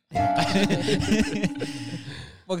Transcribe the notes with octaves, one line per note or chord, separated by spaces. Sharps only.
C#4 D4 D5 E5 F5